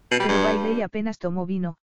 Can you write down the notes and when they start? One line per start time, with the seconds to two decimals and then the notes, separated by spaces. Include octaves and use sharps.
0.11 B2
0.20 G3
0.28 G2